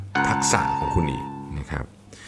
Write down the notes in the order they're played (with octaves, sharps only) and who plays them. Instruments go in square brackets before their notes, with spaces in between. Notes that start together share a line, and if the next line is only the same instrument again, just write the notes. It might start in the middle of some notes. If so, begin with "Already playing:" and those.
[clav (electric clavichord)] C#2 F#5 [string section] A5 [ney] A#5